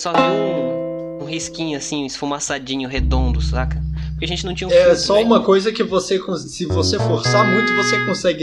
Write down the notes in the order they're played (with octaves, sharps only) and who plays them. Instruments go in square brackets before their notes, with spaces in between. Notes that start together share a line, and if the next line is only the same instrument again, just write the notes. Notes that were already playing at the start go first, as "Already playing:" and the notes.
[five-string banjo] E3 C4
[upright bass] C2 D#3
[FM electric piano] F#2
A#2 A3
[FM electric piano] B2 [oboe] G#4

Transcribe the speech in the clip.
só viu um, um risquinho assim, esfumaçadinho, redondo, saca? Porque a gente não tinha um É filtro, só uma coisa que você, se você forçar muito, você consegue